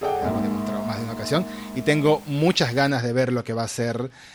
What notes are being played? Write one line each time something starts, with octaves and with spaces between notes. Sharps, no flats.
G#4 A4 D5 F#5 G5
A#1 G#2 A#3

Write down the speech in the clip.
Ya lo ha demostrado más de una ocasión. Y tengo muchas ganas de ver lo que va a hacer